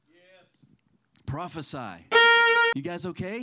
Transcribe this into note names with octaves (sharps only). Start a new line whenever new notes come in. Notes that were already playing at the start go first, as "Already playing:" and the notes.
A#4